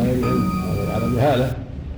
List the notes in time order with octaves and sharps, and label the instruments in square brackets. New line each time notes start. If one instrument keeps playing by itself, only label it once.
[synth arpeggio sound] F#2 D#3 F#3 D#6 D7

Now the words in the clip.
غير علم على جهالة.